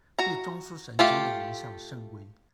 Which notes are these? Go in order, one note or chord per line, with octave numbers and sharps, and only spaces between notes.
F#4 A#5
A3 F4 G4 F5